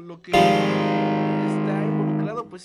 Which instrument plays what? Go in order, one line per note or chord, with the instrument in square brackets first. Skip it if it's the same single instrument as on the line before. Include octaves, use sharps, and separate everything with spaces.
[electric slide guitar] D#3 G#3 [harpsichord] F3 G3 F4